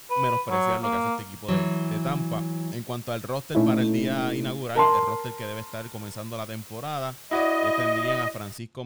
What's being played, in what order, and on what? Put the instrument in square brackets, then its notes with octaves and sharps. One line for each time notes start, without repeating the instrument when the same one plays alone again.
[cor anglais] B4
F#3
A#3
[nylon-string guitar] E3 F#3
[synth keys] A#2 A3 C#4 D#4 E4
[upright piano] A#4 A5 C6
[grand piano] E4 F#4 D5 [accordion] D#5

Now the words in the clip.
menospreciar lo que hace este equipo de, de Tampa. En cuanto al roster para el día inaugural, el roster que debe estar comenzando la temporada, ellos tendrían a Francisco